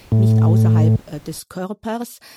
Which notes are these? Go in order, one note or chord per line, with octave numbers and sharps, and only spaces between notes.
A2